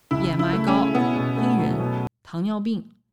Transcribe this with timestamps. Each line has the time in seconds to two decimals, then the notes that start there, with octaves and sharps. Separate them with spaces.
0.11 C#2 E4
0.32 C#2
0.39 E4
0.53 A3
0.68 C#4
0.74 C#3
0.95 B2 B3
1.16 B2
1.37 A3
1.58 F#3
1.79 B2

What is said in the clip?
BMI 高、黑人、糖尿病、